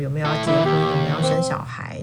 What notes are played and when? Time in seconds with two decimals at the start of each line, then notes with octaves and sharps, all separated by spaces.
0.25 E4 A4
0.47 E3 A#3 E4
0.65 D#2 G4
1.22 C4